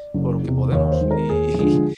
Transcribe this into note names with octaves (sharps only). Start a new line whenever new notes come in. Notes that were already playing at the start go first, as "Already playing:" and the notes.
Already playing: D5
F#1
E2 C3
D#2 C#5
C5
D#3 G#3
A#4
D#2 G#4
D3 F3 G#3 G#4